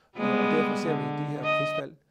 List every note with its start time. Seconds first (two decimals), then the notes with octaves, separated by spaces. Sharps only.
0.16 G3 G#3 B3
0.86 D3
1.44 D#5